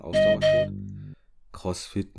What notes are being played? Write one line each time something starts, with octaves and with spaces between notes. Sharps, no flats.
G1 D#5
D#5